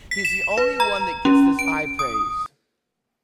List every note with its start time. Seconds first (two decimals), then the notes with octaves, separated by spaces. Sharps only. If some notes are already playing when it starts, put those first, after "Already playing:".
0.11 B6
0.25 E7
0.57 B4
0.80 A#5
1.25 C#4
1.59 D7
1.99 D#6